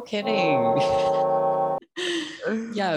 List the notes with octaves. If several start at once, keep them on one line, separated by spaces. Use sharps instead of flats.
D#3 F#3 A3 C4